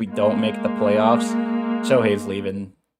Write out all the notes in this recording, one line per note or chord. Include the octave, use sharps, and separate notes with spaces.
G#3 A#3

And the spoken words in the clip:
we don't make the playoffs, Shohei's leaving